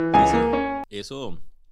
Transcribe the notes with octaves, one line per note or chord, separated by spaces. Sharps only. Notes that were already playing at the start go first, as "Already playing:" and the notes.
Already playing: E3
C#2 G#5
A#3
C#4